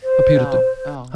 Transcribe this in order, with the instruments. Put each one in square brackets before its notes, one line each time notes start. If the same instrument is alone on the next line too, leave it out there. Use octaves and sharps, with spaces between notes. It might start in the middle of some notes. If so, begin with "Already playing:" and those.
[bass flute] C5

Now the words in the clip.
hjá Pýrutum